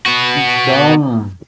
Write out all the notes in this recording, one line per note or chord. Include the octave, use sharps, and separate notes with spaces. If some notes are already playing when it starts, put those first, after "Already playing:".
B3 F#4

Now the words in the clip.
Então.